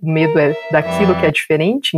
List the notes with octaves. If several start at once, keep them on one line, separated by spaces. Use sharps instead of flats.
A#4
E5
F2 E3 G3 E5